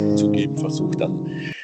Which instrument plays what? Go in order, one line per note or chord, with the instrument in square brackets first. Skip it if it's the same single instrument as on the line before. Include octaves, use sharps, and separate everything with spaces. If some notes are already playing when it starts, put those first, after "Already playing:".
Already playing: [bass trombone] G#2 [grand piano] D#3
[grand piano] C#3
C#3
D#3
F#3
E3
F#3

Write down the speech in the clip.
zu geben versucht, dann